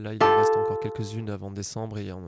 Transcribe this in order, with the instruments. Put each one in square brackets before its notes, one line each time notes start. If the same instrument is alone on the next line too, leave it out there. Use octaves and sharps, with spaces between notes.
[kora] F4 G4 A4